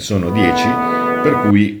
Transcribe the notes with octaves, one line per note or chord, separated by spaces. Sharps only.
F#1 E2 B2 A3 B3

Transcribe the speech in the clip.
sono 10, per cui